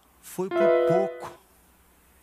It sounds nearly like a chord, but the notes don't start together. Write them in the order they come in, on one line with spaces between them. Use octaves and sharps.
F4 E5 B4 D#5